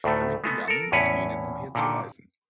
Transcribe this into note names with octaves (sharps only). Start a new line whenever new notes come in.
D2 A2 D#3 A3
G#3 A3 B3
A4 A#4
E2 A2 C#4 E4 B4 C#5
A#2 D3 D#3